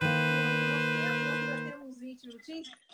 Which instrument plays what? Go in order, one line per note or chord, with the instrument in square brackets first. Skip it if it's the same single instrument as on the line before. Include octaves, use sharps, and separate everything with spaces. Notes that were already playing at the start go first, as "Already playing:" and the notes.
[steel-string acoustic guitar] D#3 A#3 [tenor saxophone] B4 [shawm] C5